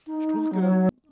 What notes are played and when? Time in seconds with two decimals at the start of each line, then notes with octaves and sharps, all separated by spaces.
0.07 D#4
0.52 F#3